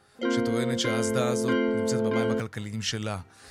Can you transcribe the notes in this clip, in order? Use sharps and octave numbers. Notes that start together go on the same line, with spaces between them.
A#3 C4 F4 C5
A3 C4 F4 C5
C4 F4 C5
C4 F4 C5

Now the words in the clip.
שטוענת שהאסדה הזאת נמצאת במים הכלכליים שלה.